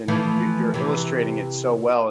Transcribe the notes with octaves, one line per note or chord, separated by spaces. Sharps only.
E3 F3 A3
C3 E3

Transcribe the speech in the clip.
and you're illustrating it so well